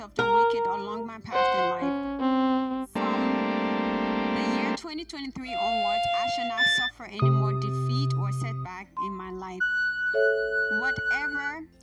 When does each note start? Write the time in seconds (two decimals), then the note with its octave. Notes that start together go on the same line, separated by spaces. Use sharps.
0.19 A#4
1.32 C5 F#5
1.80 C#4
2.20 C4
2.96 G3 A3 A#3 C4 D4
5.49 F5
6.58 A6
7.19 C3 D#6
8.97 C6
9.60 F#6
10.14 A4 C#5 E5